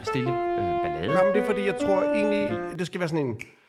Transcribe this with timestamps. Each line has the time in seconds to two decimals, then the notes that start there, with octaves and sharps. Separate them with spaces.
0.06 A4
0.26 F4
1.08 C#5
1.33 B3
1.80 D4
2.49 F3